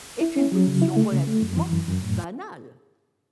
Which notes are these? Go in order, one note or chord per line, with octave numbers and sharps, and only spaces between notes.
E4
C#4
F#3
C#3
E4
A3
C#3
A3
F#2
E3
F#2
F#2
A2